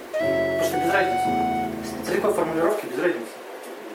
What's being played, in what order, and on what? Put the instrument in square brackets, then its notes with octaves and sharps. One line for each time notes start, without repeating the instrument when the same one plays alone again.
[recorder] D#5
[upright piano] F#2 C#3 F#3 C#4 E4 [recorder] E5
[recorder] F#5
[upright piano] E2 C#3 F#3 A3 E4